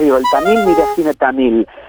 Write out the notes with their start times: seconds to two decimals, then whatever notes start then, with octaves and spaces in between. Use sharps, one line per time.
0.24 B5
0.35 D#5
0.45 F5
0.55 F5
0.66 G#4